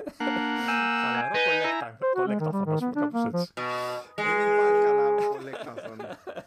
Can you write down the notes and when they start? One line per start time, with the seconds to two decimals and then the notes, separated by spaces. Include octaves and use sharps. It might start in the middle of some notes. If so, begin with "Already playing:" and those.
0.20 A#3 D4 F#5 C7
0.68 G#5 E6 G6 D#7
1.15 G#5 G#6
1.35 D#4 B4
1.64 E4 A#5
2.02 C5
2.15 F#4
2.27 G#3
2.40 D#3
2.53 G3
2.66 D#3
2.81 B3
2.95 D4
3.13 A#3
3.33 F3
3.57 B2
4.18 G#3